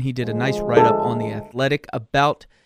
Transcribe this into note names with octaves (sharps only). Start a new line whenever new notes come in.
D2 F3 G#3
A4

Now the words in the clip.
He did a nice write up on The Athletic about